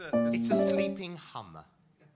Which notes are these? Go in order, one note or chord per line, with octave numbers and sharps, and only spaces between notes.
A#2 D5
G3 C#4 E5
D5
C#5
D5